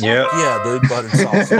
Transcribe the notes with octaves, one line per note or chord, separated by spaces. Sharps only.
C5 D#5 E5